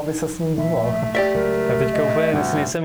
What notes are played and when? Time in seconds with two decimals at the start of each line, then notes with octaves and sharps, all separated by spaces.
0.57 A#1 E5
0.83 A3
1.15 G4 D5 E5
1.34 C#2 F#3 A#4
1.93 D#5
2.33 D2 G2 C3 D#3 F#5